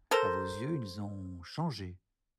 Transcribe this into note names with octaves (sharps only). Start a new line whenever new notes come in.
A4 A#4 C5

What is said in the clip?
à vos yeux, ils ont changé?